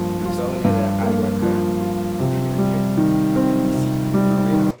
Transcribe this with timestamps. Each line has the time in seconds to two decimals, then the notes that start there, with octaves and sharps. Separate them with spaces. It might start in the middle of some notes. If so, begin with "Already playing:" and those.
Already playing: G2 F3 A#3
0.26 F4
0.65 G2
1.03 A#3
1.42 F3
1.81 F4
2.20 C3
2.58 G3
2.97 D#3
3.36 C4
3.75 C3
4.14 G3
4.53 D#3